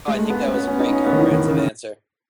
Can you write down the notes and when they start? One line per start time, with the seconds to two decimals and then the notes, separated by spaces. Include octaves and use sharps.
0.08 G#3
0.19 A3
0.30 B3
0.41 C#4
0.54 B3
0.68 C#4
0.80 D#4
0.93 C#4
1.06 B3
1.13 D#3
1.19 E3
1.31 D#3
1.45 C#3